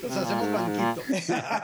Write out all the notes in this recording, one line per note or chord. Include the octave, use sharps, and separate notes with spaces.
C3
A#2
G#2
A#2
G#2
A#2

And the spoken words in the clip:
Nos hacemos banquito.